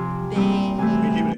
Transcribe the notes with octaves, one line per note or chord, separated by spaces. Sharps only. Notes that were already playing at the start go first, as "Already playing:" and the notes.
Already playing: F2 C3 F3 G#5
A#2 G3 C4 E4
C3 E3 A3 G#5